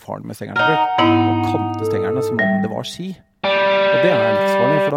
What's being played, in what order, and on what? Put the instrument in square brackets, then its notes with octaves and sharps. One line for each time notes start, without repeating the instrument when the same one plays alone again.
[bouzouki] D#4 A#4 [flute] F#5
[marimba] G#2 B3 E4 [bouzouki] D#4
[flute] A4
[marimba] G3 [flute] E5
[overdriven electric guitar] G3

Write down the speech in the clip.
erfaren med stegernsbruk, å kante stengerne som om det var ski. Og det er livsfarlig, for